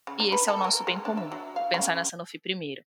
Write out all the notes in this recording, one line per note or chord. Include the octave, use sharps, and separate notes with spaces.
C#3
D#4
B4
A4
A#4
G#3
D4
E5
F#3
F5
C#3